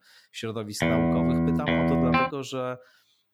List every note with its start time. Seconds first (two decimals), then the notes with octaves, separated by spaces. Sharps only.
0.82 E2
1.68 E2
2.14 C4